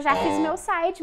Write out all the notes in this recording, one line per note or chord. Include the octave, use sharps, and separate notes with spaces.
F#2
D#3
G2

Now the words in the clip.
já fiz meu site,